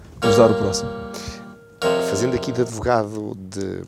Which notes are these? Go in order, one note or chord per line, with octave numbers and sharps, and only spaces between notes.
A#2 G3 A#3 A#4 C#5
F2 C3 F3 A#4 C#5